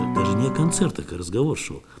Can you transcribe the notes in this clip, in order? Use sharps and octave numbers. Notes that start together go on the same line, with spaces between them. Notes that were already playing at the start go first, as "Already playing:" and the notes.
Already playing: B2 F#3 B5
G3 C6